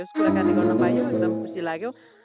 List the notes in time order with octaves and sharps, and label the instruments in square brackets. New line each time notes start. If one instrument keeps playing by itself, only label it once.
[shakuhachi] D#4
[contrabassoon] G2 [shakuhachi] E4
[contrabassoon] G#2 [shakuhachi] F4
[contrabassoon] A2 [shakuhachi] F4
[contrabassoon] B2 [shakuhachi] F4
[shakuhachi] B4
[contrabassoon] A2 [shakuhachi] C5